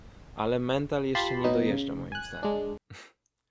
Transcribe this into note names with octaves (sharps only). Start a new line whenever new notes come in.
F4 G4 A5 B5 C6
B2 F#3 B3 D#4
C#3
G#5 F#6
G#3 D4